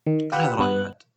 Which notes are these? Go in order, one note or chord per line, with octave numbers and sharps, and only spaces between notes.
D#3
F4 G4 B4 F#5
G2 B3 F#6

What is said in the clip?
قال هذا رأيي عاد.